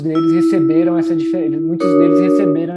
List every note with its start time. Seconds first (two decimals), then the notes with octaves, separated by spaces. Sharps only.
0.15 E4
1.80 D4 F#4 A#4 C#5 D#6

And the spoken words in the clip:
deles receberam essa muitos deles receberam